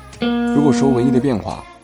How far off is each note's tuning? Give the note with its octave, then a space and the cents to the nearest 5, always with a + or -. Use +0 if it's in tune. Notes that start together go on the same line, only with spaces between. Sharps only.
A#3 +35